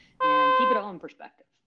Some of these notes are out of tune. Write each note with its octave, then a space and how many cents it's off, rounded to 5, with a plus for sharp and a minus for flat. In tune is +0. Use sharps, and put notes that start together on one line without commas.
C5 -25